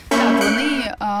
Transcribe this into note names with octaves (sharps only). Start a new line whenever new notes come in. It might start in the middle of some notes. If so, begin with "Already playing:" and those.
A#3 C#4 E5 B5 C#6 G6
F#6 G6 C#7 D7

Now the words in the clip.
Так, вони